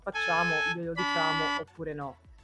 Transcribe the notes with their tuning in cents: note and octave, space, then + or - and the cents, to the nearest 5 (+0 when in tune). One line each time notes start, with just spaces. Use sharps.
A4 -10 G#5 +0
D4 -35 B5 +0